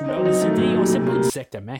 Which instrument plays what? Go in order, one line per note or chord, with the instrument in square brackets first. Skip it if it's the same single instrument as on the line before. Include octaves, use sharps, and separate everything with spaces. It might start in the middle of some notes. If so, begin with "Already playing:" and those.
Already playing: [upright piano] D#4
C4
[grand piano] F#3
[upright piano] D#4
[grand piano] D#3 [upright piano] A3
[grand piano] F#3
[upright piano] A#2
[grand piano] F#3
[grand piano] G3 [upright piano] A3
[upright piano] C3 [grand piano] G3
[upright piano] A#3
[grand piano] G3